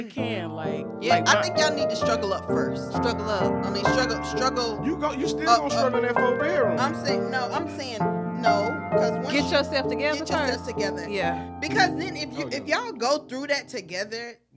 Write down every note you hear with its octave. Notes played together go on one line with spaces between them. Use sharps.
A2
G3 A#3
A2 F5
D#5
G3 A#3 D#5
D#5
F2 D5
C3 G3 A#3
F2
C3 G3 A#3
D2 C5
D3 A3
D2
D3 A3
A#2 D5
A#4
G3 A#3 C5
D5
D5
A#2 D#5
G3 A#3
G2
F3 A3
G2 F5
F3 A3 D#5
F2
D3 A3
F2
D3 A3
F2 G5
C3 D#3